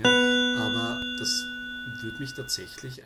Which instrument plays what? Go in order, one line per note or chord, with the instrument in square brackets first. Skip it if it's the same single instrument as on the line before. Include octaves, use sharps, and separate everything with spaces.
[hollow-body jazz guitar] B3 [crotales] F#6 F7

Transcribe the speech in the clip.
Ja? Aber das würde mich tatsächlich